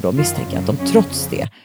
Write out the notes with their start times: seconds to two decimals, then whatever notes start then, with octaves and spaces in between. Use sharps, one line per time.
0.17 F#2 D#3 F4
0.48 F#2 C#3
0.78 F#2 C#3 C#4
1.08 F2 C#3